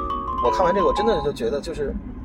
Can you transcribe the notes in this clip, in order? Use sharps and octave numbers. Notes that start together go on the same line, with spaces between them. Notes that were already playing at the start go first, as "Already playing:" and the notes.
Already playing: D#4 F#4 A#4 C#5 D6 D#6
C#6
C6
C6
F4 A4 C#5 B5
B5
C6
G#5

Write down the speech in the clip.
我看完这个，我真的就觉得，就是